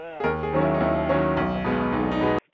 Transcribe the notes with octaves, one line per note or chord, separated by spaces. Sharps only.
G#4
D#2 A#4
G#4
D#3 F#3 C#4
E4
D#4
D#2 E4
D#3 F#3 C#4
B1
B2 G#3 B3
B1 D#4
D#4
B2 G#3 B3